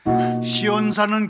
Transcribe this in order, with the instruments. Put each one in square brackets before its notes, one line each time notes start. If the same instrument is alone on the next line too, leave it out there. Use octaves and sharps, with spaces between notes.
[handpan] B2 A#3 F4 [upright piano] D#4 F#4